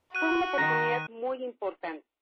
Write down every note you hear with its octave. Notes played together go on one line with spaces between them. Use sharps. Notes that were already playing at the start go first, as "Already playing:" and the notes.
F#4 F#6 D#7
D#3 A#5 A#6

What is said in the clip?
fue una oportunidad muy importante